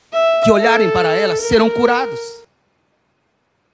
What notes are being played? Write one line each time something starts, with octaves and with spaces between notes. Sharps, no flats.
E5
A4
A#4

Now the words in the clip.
que olharem para ela serão curados.